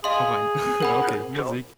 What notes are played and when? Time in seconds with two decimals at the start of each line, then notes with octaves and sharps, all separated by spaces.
0.04 G#4 D#5 F5 C6
0.80 A#4 F#5 B5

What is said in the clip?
hau rein. okay, ciao. Musik.